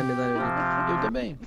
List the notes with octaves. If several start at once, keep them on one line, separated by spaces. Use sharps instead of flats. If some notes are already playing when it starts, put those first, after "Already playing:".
Already playing: G4
C3 F3 C4 F4